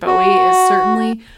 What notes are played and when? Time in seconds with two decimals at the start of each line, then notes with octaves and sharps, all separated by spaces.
0.07 F#4